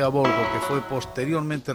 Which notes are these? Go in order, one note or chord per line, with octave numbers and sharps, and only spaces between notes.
C#4 E4
F#3
F#3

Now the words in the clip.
a bordo que fue posteriormente